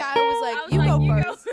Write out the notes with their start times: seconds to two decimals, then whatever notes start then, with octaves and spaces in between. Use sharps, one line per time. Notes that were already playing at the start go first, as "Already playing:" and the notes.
0.16 A#4
0.72 D2